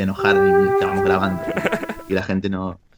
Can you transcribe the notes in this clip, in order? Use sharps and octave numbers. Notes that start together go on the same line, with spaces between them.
G4 G5
E4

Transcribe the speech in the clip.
a enojar y estábamos grabando. y la gente no,